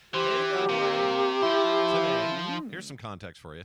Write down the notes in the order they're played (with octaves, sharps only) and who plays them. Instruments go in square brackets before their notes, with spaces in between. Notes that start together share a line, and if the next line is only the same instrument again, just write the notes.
[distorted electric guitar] E3 [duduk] G4 [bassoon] C5
[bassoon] F#3
[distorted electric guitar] C3 [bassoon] A#3
[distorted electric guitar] F3 C5 [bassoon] E4